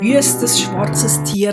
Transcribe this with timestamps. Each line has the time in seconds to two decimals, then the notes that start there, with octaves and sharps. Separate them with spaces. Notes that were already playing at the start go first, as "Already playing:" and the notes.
Already playing: G3
0.09 B2
0.26 B2
0.42 B2
0.59 B2
0.77 D2
0.93 D2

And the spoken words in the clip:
wüstes, schwarzes Tier